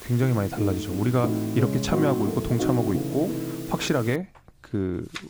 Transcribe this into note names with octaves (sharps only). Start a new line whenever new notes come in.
C3 E3 C4
G#2 F#3 A3 D#4 F#4
G#2 F#3 C4
A2 E3 C4 D#4 F#4
C#3 G#3 C#4
A2 F#3 C4 D#4 F#4
F#2 E3 A3
C3 F#3 C4 D#4 F#4
C#3 E3 A3 D#4
C3 E3 A3 D#4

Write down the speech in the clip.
굉장히 많이 달라지죠. 우리가 이렇게 참여하고 있고 동참하고 있고 확실하게 그